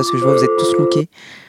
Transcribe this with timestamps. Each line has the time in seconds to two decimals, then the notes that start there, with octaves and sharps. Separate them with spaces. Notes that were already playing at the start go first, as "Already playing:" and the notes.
Already playing: F4 D6
0.22 A4 C5
0.57 F4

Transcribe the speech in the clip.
Parce que je vois vous êtes tous lookés.